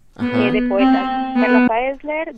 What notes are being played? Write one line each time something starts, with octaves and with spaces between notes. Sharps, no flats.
B3
C4
B3